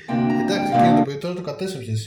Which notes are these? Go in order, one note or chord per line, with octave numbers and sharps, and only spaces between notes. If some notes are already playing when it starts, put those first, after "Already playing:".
D2 C3 A#3 D4 G5
A#5
G5
D2 C3 A#3 D4 F5